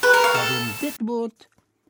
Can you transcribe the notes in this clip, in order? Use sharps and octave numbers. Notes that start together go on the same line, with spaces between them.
B4
A#4
F5
A4